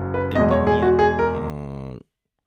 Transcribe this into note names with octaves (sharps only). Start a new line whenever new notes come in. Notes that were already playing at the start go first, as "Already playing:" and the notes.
Already playing: F#1 F#2 F#3
B4
E2 B2 G#3 D#5
C#5
G#4
F#4
G#4
A#4